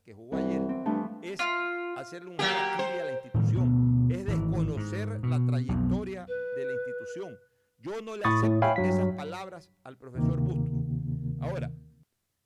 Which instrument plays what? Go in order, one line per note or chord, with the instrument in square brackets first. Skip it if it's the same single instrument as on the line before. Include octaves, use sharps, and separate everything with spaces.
[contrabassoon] C2 [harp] E3 F#3
[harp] C4
[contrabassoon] G2 [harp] E3 F3 A3
[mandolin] F4
[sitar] F#3 A#3 G4
C5
[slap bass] A2 D#3 F3 G3
D2 B2 B3
G#1 E3
G#2
B2
B1 F2
[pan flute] B4
[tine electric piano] A2 B5 C#6 D#6 A6
A2
C#5 E5 F5 G5 G#5 B5
G2 F#3 B6
[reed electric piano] D2 C3 D#3 A#3